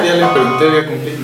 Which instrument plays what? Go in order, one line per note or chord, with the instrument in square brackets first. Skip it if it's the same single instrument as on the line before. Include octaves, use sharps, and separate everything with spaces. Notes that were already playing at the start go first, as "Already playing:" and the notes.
[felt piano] D#5 F#5 C6 [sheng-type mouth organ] C#6 D#6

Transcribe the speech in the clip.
ah, ya le pregunté, ya cumplí.